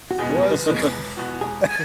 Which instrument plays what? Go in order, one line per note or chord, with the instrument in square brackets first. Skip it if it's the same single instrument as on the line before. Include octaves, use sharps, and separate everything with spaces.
[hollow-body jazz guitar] F#4
[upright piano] E2 B2 G#3 B3 [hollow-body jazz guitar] G#4
[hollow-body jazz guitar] G#4
[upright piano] F#1 [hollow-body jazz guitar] B4
[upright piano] E2 B2 G#3 B3
E1
E2 B2 B3 F#4
[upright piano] E1 [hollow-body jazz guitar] G#4